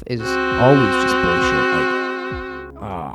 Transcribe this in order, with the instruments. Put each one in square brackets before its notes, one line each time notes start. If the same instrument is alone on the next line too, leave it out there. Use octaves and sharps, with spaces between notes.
[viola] C4 F#4